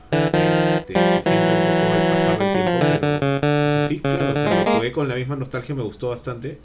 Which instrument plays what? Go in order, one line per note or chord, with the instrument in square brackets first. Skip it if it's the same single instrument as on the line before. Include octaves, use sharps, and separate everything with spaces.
[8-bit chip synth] D3 E3
D#3 F3
F3 G3
E3 F#3
G3
F#3
F3
D3 E3
D3
C#3
D3
C#3
C#3
D3
G#3
F3 G3
G#3 A#3